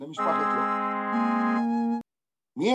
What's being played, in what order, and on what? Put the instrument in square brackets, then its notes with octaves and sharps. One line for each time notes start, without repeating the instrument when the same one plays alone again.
[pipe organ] G#3 C4 G#4 [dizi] E6
[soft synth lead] A#3 [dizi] G#5